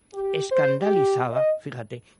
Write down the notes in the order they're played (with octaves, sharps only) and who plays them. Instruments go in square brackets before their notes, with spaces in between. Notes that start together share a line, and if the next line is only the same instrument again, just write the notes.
[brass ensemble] G4
C5
G4
D#5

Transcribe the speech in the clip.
escandalizaba, fíjate,